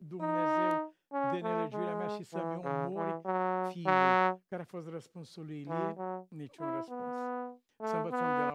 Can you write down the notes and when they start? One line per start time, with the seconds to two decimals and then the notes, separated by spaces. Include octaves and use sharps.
0.21 D#4
1.13 C#4
1.42 A3
1.73 G#3
2.33 E3
2.64 C#3
2.95 E3
3.25 F#3
3.86 F#3
5.68 E3
5.98 F#3
6.60 E4
6.89 B3
7.81 A3
8.11 B3